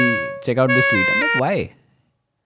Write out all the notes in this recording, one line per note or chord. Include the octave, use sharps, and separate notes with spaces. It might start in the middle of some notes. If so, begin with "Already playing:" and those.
Already playing: C#5
C#5
C5
A#4